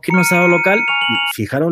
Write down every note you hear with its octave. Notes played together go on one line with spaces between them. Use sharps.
A#5 F6 C#7 D#7
C#7
D#7
C#7
D#7
C#7
D#7
C#7
G#5 C#6 F6 F7
F#7
F7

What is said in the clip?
que irnos a lo local. Y fijaros